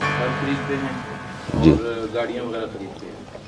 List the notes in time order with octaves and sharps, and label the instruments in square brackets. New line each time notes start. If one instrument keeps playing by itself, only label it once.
[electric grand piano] G1 C#2 D3 C#6 A6 D7